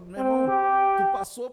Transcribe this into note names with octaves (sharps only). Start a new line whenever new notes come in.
C4
G4